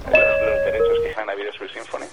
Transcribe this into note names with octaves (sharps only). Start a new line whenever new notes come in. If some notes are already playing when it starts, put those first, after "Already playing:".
C#5 D#5 E7
A#4